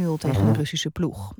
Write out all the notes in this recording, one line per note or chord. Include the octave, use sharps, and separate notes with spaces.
C3
G2
A2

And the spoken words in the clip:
tegen de Russische ploeg.